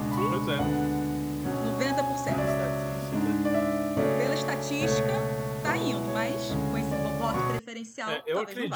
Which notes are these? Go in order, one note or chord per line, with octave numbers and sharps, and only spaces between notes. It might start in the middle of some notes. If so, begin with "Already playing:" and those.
Already playing: C#2 B2 G#3 D4 D6
B5
C#6
D2 D3 G#3 B3 D4 F#5
B2 F#3 C#4
G#5
C#2 C#3 F#3 E5
D5
E5
G#2 G#3 D4
D5
E5
C#3 F#3 A3 C#4 D5
C#2 B2 A3 C#5
B2 G#3 B3 E4
C#5
D2 C#3 G#3 C#4
D5
B5
B2 F#3 C#6